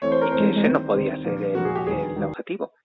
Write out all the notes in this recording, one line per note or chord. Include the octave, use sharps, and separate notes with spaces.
E3 A3 C4 C#5
C5
A#4
E3 A3 C4 C5
D#3 G3 C4
D#3 G3 C4
A#2 F3 A#3
A#2 F3 A#3 F#4
G#4
G4
D#3 G3 B3 G#4
D#3 G3